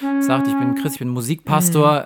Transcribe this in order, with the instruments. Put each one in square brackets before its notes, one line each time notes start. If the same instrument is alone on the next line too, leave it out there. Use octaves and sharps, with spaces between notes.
[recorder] C#4